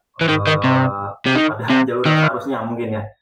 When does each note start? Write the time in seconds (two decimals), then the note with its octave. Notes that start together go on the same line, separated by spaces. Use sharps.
0.21 E3
0.29 D#3
0.47 D#3
0.64 C3
1.26 C3
1.35 D#3
1.70 C3
2.06 D#3